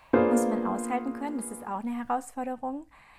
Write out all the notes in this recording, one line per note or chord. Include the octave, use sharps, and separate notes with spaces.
A#3 B3 D4 F4 G#4 C5